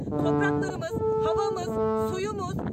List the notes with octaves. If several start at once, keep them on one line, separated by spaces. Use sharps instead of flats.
D3
A4
A3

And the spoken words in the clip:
topraklarımız, havamız, suyumuz,